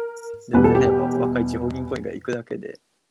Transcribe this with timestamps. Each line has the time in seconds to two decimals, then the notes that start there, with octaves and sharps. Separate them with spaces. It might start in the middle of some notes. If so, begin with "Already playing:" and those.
Already playing: A#4
0.54 E2 B2 G3 B3 B4
0.64 A4
0.75 G4
0.85 G4